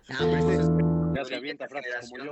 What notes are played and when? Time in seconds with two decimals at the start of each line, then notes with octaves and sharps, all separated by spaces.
0.19 E2 F4 A4
0.46 D4 F4
0.60 E3